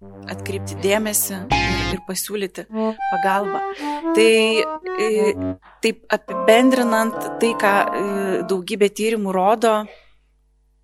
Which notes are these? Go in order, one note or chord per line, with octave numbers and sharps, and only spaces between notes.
G2
A#1 G#2 F3 C#4 G#5
A3
G5
G4
D4
E4
A3
D#4
F#4
G3
F#2
G3 A3 C4 C5
G#3 D#5
D3 E3
A5 A#5 C6
G#3 A#3 F5 A#5
A3 G5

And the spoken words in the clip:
atkreipti dėmesį ir, ir pasiūlyti pagalbą. Tai taip apibendrinant tai, ką e, daugybė tyrimų rodo,